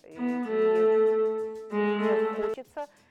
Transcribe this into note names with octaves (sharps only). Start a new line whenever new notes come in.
B3
A3
G#3
A3